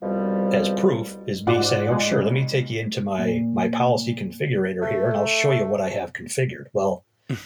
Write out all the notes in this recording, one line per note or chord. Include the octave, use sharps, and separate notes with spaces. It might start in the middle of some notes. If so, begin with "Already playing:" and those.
C2 B2 F3 G3
G#2 F4 D5 F#5
G#3
C#3
A#2
A3